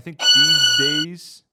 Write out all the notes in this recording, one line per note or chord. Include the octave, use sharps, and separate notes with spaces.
F#6